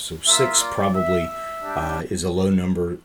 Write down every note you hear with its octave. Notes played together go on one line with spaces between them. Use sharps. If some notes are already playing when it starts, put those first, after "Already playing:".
A#3 F4 E5
D5
E5
E5
G3 D4 G4